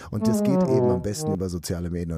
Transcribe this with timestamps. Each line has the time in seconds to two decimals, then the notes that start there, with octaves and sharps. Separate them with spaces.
0.20 A3
0.35 G#3
0.50 F#3
0.66 C3
0.80 B2
1.11 D#3